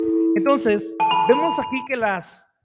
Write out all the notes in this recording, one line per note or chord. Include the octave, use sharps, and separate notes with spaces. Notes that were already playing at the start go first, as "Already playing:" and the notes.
Already playing: E4 A4
A5
B5